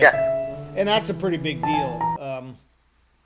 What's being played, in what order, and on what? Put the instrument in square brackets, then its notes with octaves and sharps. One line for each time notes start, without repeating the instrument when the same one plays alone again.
[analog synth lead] C#3 [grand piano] E5
[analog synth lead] C#3
D3
E3
[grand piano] A5
G#5
A#5